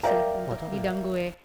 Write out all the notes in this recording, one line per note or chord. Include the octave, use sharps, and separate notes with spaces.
A#4 D5 E5 F5 G5 A#5